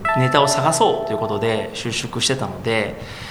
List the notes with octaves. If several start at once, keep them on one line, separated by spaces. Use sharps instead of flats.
E5 A5